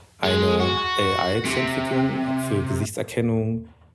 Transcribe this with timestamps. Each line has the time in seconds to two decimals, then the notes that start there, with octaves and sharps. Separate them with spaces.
0.25 G#3
0.61 F#4
1.46 C3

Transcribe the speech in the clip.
eine AI zu entwickeln für Gesichtserkennung,